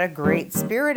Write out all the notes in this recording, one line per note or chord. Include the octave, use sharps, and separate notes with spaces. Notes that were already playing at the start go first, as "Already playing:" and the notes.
D#2 D#3 G3 A#3 C#4
D#3 G3 A#3 C#4